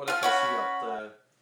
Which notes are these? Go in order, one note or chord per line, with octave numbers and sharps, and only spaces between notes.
F4 F6
C#4 F#4 B5